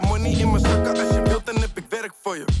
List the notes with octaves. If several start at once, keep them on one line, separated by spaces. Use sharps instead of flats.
G2 D#3 E3 G#3 A3 C4
A#3 E4 G#4 A4 C5 D#5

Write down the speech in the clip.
Money in mijn zakken, als je wilt, dan heb ik werk voor je.